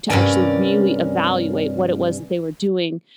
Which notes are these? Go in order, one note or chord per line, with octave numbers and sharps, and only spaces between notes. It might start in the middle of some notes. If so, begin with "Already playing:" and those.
G2 C3 C#4 A#4 D5 G#5